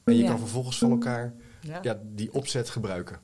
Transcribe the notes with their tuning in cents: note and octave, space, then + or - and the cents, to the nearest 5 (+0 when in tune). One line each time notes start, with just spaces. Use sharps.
A#3 +25
A#3 +20